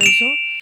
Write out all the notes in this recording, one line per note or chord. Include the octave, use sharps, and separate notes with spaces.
D7 E7 F7